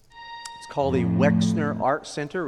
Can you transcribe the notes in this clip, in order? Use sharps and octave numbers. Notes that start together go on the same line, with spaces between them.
A#5
F2 A2